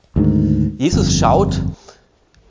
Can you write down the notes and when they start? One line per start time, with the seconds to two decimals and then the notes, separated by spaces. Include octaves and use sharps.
0.16 D2 G#2 D#3
0.92 G1 F2